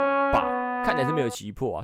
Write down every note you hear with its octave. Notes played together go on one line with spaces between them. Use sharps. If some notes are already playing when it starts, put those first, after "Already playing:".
Already playing: C#4
B3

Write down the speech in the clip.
吧，看起来是没有急迫啊。